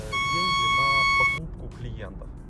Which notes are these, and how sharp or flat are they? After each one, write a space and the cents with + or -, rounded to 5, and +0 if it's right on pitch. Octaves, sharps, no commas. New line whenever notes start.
C#6 -5